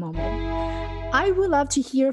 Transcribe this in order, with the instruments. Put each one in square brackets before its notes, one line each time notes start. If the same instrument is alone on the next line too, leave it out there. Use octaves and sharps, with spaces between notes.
[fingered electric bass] F#1 [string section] E4 G#4